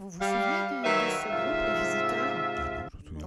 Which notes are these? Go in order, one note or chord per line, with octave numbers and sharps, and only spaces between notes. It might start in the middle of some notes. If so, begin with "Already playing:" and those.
G3 F5
D#3 F#3 B4 E5
G#2 C3 F4 E5